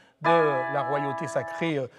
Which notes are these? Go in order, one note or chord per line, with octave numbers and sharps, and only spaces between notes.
E4 D5 G#5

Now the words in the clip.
de la royauté sacrée